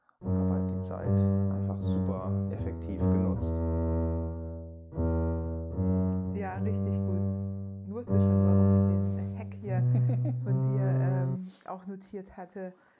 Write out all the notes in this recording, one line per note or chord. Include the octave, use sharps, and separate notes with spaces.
F#2
G2
F#2
G2
E2
F#2
E2
E2
F#2
G2
G2
B2
C3